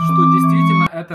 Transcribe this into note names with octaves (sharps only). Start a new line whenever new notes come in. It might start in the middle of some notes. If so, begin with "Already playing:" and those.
Already playing: E3 D6
C4
C4
E3 C#6
G#3